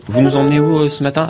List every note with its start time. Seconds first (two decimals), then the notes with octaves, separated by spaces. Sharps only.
0.14 D#5
0.23 F#4
0.32 A4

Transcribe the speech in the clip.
Vous nous emmenez où euh, ce matin?